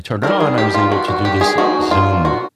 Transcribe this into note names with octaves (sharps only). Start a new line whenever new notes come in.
D#3 G3 A#3 A#4
G#4
G4
F4
F#4
F#4
G4
G#4
F3 A#3 D#4 F#4
F4
F#4